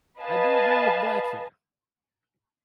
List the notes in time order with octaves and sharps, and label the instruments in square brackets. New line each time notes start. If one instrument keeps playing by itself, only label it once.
[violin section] B4 D#5 F5 G#5 A5